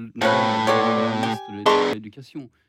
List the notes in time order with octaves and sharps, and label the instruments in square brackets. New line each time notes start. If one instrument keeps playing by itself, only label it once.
[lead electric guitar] A2 [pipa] F3 C#4 [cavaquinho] B4 G#5
[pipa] B3 C#5 [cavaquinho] A4 D5 C6
[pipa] G4 [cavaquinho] G#5
[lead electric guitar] B3 D4 [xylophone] G#4 D#5 A5 [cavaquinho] A#4 C#6 [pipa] C6